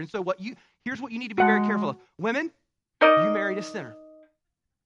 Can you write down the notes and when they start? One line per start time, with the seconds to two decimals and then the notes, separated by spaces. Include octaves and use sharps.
1.38 G#3 F#4 F#5 A5
3.01 D#4 A#4 D5 D#5